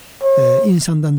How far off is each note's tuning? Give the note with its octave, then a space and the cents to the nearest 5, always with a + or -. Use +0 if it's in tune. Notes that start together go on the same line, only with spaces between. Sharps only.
C#5 -45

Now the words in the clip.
e, insandan